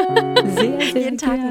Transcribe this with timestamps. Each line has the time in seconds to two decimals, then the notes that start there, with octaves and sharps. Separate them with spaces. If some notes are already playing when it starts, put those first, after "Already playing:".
Already playing: F#4 F#5
0.09 C#3
0.35 F3
0.61 F3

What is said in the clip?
Sehr, sehr Jeden Tag gerne.